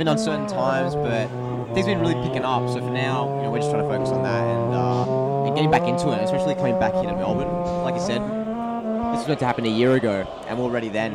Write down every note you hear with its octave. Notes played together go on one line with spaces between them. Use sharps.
A3
G#3
F#3
F#3
F3
D3
B2
B2
A#2
A#2
B2
C3
C3
B2
B2
C#3
D3
C#3
C3
A#2
B2
C3
C#3
D#3
E3
F3
F#3
F#3
F#3
F3
F#3
F3
G#3
A3
A3
A#3
A3
A#3